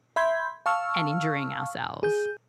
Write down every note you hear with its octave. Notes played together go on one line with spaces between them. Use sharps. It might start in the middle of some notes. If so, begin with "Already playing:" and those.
E5 B5 C6 G6 G#6
F5 A5 C#6 E6 F6
G#4 G6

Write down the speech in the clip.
and injuring ourselves.